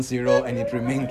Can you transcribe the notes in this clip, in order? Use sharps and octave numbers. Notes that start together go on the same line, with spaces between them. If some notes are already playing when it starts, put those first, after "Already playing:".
C#5